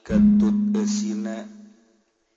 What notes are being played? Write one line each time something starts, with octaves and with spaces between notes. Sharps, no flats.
G#3 A#3